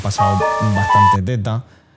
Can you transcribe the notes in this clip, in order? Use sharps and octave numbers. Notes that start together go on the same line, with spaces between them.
D#5 G#5 C#6
A4 D5 D#5 A#5
A5
G5 B5